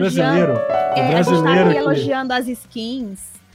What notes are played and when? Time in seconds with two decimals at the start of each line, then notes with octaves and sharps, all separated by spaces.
0.19 E5
0.37 D5
0.49 D5
0.55 C#5
0.70 E5
0.74 F#5
0.92 F#5
1.27 B4
1.53 G4
1.63 A4